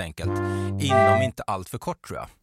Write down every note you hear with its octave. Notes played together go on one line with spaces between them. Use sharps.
G2 F4
G4 E5